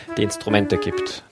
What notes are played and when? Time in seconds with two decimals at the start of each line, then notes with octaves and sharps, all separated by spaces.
0.07 E4
0.22 E4
0.47 D4
0.70 G#4
0.90 F#4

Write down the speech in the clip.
die Instrumente gibt.